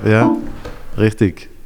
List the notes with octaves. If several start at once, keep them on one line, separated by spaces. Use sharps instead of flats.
A3 A#3 C#4 D4 E4